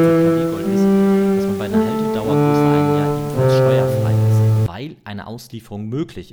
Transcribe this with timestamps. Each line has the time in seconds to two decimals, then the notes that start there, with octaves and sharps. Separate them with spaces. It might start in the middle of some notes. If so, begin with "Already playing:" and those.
Already playing: E3
0.64 G3
1.72 A3
2.26 D3
3.35 C3
3.89 A2